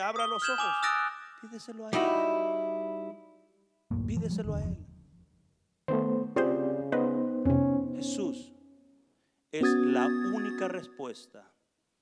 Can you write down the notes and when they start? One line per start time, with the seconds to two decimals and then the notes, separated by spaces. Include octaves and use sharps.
0.03 B6
0.16 D#6 G7
0.42 F6 G6 G#6 E7 F#7
0.58 G#5 D6 F7
0.83 D#6 E6 F#6 A6 A#6 D7
1.93 G3 D#4 E4 F#4
3.91 D1 F#2 A2 A#3
4.16 E3 F3 A3
4.29 F3 G3 G#3
4.44 D#1 E2 D3
4.62 F#1 F2
5.88 D#3 A3 B3 C5
6.36 C#3 C4 F4 G4 G#4 C5 D5
6.92 B3 D#4 B4 C5 D#5
7.45 F2 C3 C#4
7.96 C#4
9.61 B3 C#4 F#4 D#6 G#6 A6